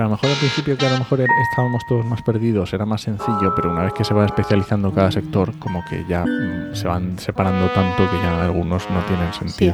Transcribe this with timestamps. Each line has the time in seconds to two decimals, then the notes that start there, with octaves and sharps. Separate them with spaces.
0.23 G#4 A#4
0.80 C4
1.26 A#5 A#6
3.19 G3 G#3 C#5 E5
3.92 E4 D5
4.29 C5 D5 F#5
4.90 F2 D#3
5.67 A#5 G6
6.24 B3 D4 F#6 G6 A6
6.73 G#2
7.37 B3
8.78 G#2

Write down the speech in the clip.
A lo mejor al principio que a lo mejor er, estábamos todos más perdidos, era más sencillo, pero una vez que se va especializando cada sector, como que ya mm, se van separando tanto que ya algunos no tienen sentido.